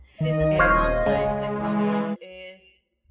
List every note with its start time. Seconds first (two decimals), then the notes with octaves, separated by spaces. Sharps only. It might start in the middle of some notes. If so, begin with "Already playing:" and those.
0.21 D#3 D#5
0.59 D#1 C5 C#5 F5
1.06 C#3 G#3
1.56 E3